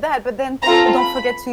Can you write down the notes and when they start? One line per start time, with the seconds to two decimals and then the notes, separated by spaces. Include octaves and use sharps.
0.62 C4 F4 A4 A#5
0.98 B5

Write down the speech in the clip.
that, but then don't forget to